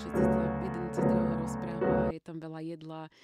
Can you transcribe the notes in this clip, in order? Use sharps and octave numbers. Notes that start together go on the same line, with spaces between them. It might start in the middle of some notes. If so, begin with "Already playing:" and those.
Already playing: D2
D2 C#3 F#3 B3 F#4
D2 C#3 F#3 B3 F#4
D2 C#3 F#3 B3 F#4